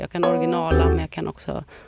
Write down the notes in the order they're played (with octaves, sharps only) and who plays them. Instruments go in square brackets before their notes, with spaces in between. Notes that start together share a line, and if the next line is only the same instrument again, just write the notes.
[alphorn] B3 [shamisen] C#5
[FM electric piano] D#2 C4 G6 [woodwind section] C#4 G4 A4 [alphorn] F#4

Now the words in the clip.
Jag kan originala men jag kan också ha